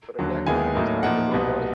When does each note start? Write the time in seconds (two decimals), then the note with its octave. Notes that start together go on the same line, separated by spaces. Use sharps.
0.19 D#2 D3 F#3
0.47 D#2 D#3 G#3 B3 E4 G#5
0.75 A2 F#3 A#3 D#4
1.03 A#2 F3 A#3 D#4 F#5
1.31 C2 B2 G3 B3